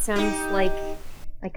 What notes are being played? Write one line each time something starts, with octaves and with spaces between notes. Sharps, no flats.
D#4 G4